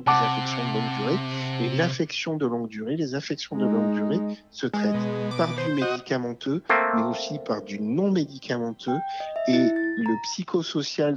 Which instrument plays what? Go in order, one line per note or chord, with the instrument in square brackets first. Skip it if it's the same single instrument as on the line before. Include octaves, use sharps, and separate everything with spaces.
[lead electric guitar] C3 [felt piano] F#5 A5 D6
[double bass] G#3 D#4
[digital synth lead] G#3
[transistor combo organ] B2
[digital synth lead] D6
C5
[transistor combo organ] F#4 D#5
[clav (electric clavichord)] A3 A#3 C4
[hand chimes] G5
D#5
E5
E4
A6
A#5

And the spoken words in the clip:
des affections de longue durée. Et l'affection de longue durée, les affections de longue durée se traitent par du médicamenteux, mais aussi par du non médicamenteux. Et le psychosocial